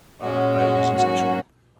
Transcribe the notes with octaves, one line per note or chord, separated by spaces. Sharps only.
A#2 G#3 C#4 F#4
F#4
G#2 F#3 A#3 C#4 F#4